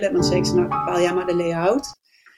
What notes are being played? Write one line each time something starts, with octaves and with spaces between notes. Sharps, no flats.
F1 D2 D4 G4 A4
G#5 C#6 D#6 E6